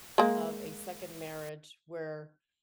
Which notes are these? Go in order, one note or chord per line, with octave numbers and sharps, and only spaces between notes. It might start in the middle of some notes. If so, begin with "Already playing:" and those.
G#3 A#3